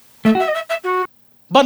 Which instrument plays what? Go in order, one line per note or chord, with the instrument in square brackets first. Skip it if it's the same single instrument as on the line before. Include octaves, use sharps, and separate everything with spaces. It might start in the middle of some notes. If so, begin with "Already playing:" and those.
[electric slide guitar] A3 [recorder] E5
[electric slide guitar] F#4
[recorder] E5
D#5
E5
E5
F#4